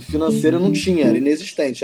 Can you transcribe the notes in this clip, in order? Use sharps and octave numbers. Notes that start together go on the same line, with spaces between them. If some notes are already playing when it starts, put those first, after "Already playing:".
E2
D3 A3
C3
E3 G3 D4
F2
D3 A3 C4 E4